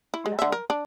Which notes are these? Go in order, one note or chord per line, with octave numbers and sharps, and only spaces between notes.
E4
G#3
D3 E5
A#4
D4